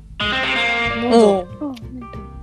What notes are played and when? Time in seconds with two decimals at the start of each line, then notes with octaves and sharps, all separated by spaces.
0.20 G#3
0.32 C4
0.44 C3
0.56 A#3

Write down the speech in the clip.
喉